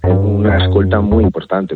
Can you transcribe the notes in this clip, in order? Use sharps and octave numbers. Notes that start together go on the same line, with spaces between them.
F#2
G2
F2
F#2
E2
F#2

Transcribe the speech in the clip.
en una escolta muy importante,